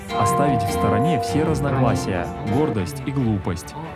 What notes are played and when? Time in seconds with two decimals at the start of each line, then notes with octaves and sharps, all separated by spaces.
0.08 G3 A#3 F4
0.28 F3
0.49 D#3
0.67 F2 G3 A#3 F4
1.28 G2 F3 C4 F4 A#4
1.47 A2
1.63 A#2
1.67 C3
1.87 D3 F3 C4 F4 A#4
2.17 D3
2.47 D3 F3 A#3 D#4